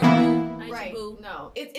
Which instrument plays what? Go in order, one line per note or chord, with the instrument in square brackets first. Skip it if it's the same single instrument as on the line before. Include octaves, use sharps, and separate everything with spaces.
[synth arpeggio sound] E3 A#3 B3 E4